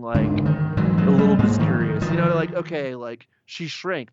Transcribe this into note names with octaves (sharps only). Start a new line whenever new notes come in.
G#2 D3
D#3
G#2 E3 F#3
F#3 G#3
G3 A3
G#2 G#3 A#3
D#3 F3
D#3
D#3 F3